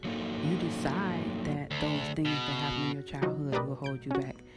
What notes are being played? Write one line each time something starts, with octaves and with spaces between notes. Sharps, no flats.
F#3 A#3 D#4 A4
D2
B2
D#3 F3 F#3 D#4 F#4
D4 G4 A#4 B4 D5 D#5
G6 D7
C#4 F#4